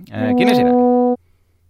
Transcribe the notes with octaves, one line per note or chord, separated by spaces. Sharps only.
B3